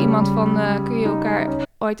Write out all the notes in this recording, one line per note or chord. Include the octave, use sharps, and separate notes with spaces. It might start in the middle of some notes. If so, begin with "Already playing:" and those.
Already playing: C#3 G3 C#4
G3
G3
D#4
C#4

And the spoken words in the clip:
iemand van, kun je elkaar ooit